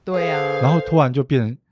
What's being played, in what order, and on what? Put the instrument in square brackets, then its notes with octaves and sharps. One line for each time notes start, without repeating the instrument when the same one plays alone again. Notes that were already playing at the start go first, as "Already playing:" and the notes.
[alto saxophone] G#4 [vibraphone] A4 B4 [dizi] C5 [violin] F5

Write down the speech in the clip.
对啊，然后突然就变成。